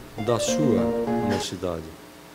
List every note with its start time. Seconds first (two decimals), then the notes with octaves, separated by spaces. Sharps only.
0.18 F5
0.28 D#5
0.37 D5
0.47 A#3 C5
0.62 A#3
0.77 A#2 A#4
0.92 A#2
1.07 A#2 G#4
1.22 A#2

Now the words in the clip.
da sua mocidade.